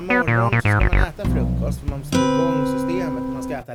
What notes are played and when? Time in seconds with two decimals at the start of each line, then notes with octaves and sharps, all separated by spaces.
0.10 B3
0.28 A#2
0.52 A#2
0.65 G#2
0.80 G#1
0.92 G1
1.24 B1 F3
1.88 D3
2.12 C4 B4